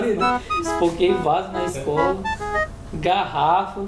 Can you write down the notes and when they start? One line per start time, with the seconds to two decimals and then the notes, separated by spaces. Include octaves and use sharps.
0.21 B3 E6
0.50 D#6
0.65 E4 G#4
1.08 B3
1.53 E4 G#4
1.96 C#4 B5
2.25 A5
2.40 G#4
2.54 D#5